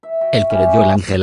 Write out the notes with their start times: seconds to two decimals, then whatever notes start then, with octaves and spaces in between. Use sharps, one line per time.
0.03 E5
0.21 F#4 E5 G5
0.50 C#4 E4 G4 G#5